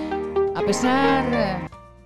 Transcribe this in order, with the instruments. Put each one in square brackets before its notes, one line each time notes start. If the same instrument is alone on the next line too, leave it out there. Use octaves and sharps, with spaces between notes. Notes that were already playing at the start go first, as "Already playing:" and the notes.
Already playing: [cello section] D#2 D#3 G3 [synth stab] D#4
[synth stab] G4
G4
[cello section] D#2 D#3 G3 C4 [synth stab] G#4
[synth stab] A#4
A#4
C5
D5